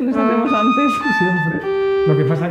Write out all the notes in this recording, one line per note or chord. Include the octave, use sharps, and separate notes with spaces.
A3
D#6
A5
G4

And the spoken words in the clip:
los hacemos antes. Siempre. Lo que pasa